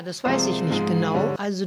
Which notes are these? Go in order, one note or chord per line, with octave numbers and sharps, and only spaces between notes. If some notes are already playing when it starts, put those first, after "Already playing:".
C2 C3 F3 G#3 C5
G#2 F3 G#3
D3 G3 C#5